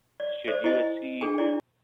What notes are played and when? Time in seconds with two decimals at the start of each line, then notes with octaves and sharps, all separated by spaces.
0.20 D5
0.48 A4 C5 D5 E5
0.64 E4 C5 D#5 G#5
1.21 D4 G#4 A4 G5 G#5
1.38 D4 E4 D5